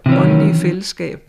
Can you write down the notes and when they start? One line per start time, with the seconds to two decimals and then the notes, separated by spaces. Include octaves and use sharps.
0.06 C3
0.09 E3
0.12 C#4
0.15 F#3
0.17 D#3